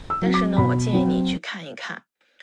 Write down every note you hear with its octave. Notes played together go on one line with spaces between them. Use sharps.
E6
F#3 C4
D6
B2 B5
F#3 C4